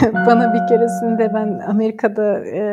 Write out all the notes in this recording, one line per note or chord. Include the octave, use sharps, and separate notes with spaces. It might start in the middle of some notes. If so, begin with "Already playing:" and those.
F#3 F5 F#6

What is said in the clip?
Bana bir keresinde ben Amerika'da